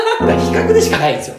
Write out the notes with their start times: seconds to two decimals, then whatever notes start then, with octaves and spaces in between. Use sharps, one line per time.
0.20 F2 F3 B3 F4 G#4